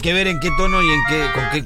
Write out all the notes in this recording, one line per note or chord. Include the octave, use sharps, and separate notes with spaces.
E5
C#6
D6
A#5
F5
G4
G#4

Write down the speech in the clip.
que ver en qué tono y en qué, con qué,